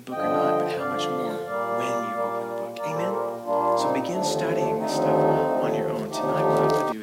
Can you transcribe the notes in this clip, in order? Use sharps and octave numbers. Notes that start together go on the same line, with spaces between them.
G2 D3 F3 D#5 G5
G2 D3 F3 D5 F5
A#2 G3 A#3 D5 F5
A#2 G3 A#3
A#2 G3 A#3 A#4 D5
D5
A4 C5
G4 A#4
A#2 G3 A#3 D4 F4
C4 D#4
D#2 D3 F3 A3 D4
C4
D4
D#2 D3 F3 A3 C4 D#4
D#2 D3 F3 A3
D#2 D3 F3 A3 D#4 G4